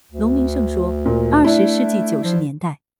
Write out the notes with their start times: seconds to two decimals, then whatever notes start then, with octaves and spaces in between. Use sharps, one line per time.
0.11 D2
1.05 A#2
1.44 A3 D4 E4
2.24 F3